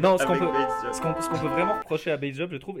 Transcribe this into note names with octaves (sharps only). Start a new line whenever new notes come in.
A4
C4
A4
A4
C4
E4
E4
C4
E4
A4